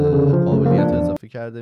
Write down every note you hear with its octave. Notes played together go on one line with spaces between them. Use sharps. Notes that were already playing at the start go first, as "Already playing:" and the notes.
Already playing: D3
C#3
F3
C#3 A3
A#3
F3
D4
E2